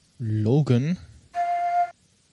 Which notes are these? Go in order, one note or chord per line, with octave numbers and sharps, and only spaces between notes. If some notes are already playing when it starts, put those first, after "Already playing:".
F5